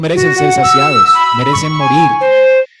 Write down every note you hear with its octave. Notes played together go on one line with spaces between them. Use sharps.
F#4
F#5
E6
E6
B5
C#6
G#5
C5